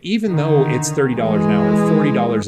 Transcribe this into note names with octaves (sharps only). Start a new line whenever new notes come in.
D3 D#3
E3 G#3